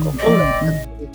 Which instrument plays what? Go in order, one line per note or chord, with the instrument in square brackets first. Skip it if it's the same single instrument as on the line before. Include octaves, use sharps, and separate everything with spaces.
[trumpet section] C4 D5 [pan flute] D#5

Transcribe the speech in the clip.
うん、音楽になって